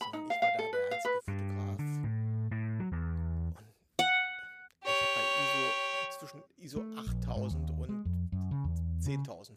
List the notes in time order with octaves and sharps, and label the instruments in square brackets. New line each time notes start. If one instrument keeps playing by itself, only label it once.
[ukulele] B5
D#4
F5
F5
A4
B4
F5
B4
[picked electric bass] G2
D3
A2
A2
F#3
E2
[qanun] F#5
[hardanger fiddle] G4 C#5
[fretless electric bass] A3
A#1
G#2
D#2
G#3
F2
F#2
C#3
E2
C#3